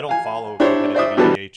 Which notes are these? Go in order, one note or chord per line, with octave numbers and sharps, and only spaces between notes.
F5 G#5
D4 E4 G4 C5 C#5
C5 D5 E5 D#6
B2 D3 E3 G3 B3 A5